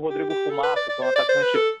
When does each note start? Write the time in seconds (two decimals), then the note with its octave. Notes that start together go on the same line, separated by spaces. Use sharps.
0.09 G4
0.30 G4
0.50 A4
0.63 B4
0.76 D5
0.89 D5
1.03 C5
1.16 D5
1.29 C5
1.42 B4
1.55 A4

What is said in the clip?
Rodrigo Fumaça, que é um atacante,